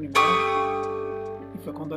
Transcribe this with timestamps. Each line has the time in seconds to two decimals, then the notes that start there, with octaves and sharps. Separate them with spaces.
0.15 A3 G4 C#6 D#6